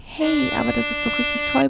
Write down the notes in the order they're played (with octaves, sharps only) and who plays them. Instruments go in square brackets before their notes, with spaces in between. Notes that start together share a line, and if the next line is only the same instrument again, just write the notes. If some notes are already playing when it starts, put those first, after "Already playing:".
[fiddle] D4